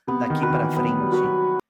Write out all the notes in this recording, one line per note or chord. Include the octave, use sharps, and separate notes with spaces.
C3 B3
D#3
F#4 B4
D#3
E3
F#3 B3
G3
F#4 B4
F#3